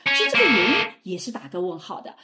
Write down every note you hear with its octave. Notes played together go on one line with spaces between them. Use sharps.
C#4
A#3 A4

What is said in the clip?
其实这个原因也是打个问号的。